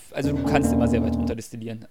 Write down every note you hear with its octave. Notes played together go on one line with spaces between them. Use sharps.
E1 C#4
D2 D3
E1 A#3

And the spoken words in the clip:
Also du kannst immer sehr weit runterdestillieren.